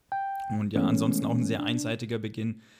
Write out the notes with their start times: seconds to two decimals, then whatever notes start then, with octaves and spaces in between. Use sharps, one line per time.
0.12 G5
0.76 E3 G#3 A3 B3 C#4
1.59 D4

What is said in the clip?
Und ja, ansonsten auch ein sehr einseitiger Beginn.